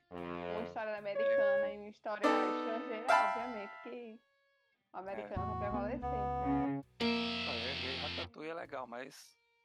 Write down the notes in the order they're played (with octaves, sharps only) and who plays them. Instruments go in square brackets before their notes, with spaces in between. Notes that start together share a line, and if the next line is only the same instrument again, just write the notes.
[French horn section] F2
C#5
[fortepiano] B3 D#4 A4 D5
E5 F5 G5 A5 B5
[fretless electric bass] E2 A2 [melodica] F#4
[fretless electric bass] C2 A3 B3
[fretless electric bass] C#2 [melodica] B3
[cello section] C#3
[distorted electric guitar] F2 E5 [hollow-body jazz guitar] A#3